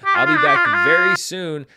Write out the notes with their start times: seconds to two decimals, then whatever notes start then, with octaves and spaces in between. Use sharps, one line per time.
0.05 G4
0.15 F4
0.25 F4
0.36 D4
0.46 G4
0.56 F4
0.65 D4
0.74 F4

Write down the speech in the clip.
I'll be back very soon.